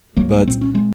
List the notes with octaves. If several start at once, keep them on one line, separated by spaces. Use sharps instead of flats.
C2 F#3 A#3
A#2 C4
C#4
G#3 C4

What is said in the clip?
But